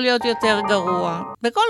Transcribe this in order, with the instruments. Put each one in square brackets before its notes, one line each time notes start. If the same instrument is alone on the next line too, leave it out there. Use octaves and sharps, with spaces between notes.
[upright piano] G5 A#5
A5 C6
A#5 D6
C6 D#6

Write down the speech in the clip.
להיות יותר גרוע. וכל